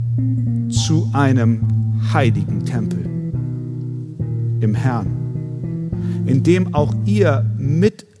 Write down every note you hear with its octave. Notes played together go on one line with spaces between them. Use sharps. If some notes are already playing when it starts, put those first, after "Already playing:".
Already playing: A#2
C4
B3
A#3
A2
A2
D3
D#3
B2 E3
F3
E3
B2 D#3
A#2 D#3
D#3
B2 D#3
D#3
E3
A2 F3
A2 G3
A#2